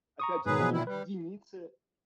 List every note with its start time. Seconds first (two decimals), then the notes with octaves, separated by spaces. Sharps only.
0.20 A#5 C#6 D#6
0.46 G#2 B2 D#3 F#3 G#4 B4
0.60 B2 E3 F3
0.72 A#2 D#3 E4
0.87 G3 B4